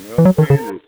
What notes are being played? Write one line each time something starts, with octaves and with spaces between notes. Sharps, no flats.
E3
F#3
D#3
C#3